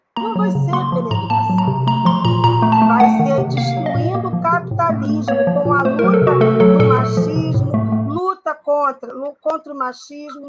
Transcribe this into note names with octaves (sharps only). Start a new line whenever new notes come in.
A#3 A#5
F#3
C#3
A#3 C6
F3
A2 A#5
A#3 A5
F#3
A#5
C3
A3 A#5
F3 C6
A#2 A#5
A#2 A#5
A3
A5
A3
A3 F#5
D#3
C3
A#3 F5
F#3
D#5
A#2
A#3
F3
C3
A2
A3
A3
A#3 C#5
F3
A#2
A3 C5
A#4
F#3
A4
C3
F#4
A3 A4
F#3 A4
A#2 A4
A3
F3
C3
A2
A3
A3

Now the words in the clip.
não vai ser pela educação vai ser destruindo o capitalismo com a luta do machismo, luta contra, contra o machismo,